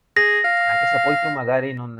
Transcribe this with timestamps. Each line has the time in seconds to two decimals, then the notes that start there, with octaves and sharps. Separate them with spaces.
0.17 G#4 A#6
0.45 F5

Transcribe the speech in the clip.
Anche se poi tu magari non...